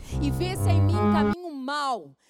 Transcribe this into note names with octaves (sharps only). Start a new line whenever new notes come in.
C2
G2
G#3